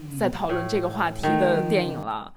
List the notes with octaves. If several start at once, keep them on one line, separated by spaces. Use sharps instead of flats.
A2
D#3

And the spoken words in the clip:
在讨论这个话题的电影了。